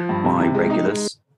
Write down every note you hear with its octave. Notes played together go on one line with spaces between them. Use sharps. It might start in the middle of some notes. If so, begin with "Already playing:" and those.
Already playing: F3
G2
C3
C3
G#3
D#4
G#3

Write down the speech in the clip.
by regulars.